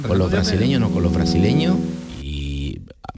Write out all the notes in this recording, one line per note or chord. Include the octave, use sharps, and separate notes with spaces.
E2 F#3